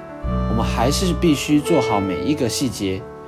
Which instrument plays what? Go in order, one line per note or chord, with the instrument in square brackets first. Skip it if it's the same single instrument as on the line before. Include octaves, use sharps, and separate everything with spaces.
[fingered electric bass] B1 B2 F#3 [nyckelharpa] D5
[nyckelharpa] A4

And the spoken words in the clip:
我们还是必须做好每一个细节，